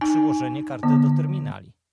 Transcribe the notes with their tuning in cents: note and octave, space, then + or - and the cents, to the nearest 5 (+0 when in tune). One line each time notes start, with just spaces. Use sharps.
D#4 -15 G#5 +0
D3 +0 B3 -25